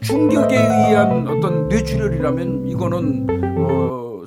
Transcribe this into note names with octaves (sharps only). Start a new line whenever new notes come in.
A2
A4
B4
A3 C5
E5
D#5
A2 E5
F#5
A3 D#5
D#5
C3 B4
A4
D#3
C5
C2
C3
C4 B4
G3
A2
C4
F#2 A4
G4
E3 A4
A4